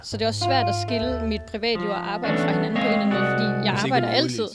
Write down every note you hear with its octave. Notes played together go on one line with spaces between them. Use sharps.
G#2
F4
A3
D#2
F3
E3 A3 B3 C#4 D4
G#3 C4 C#5 D#5 F5
C2 G#3 F#4 D5
F4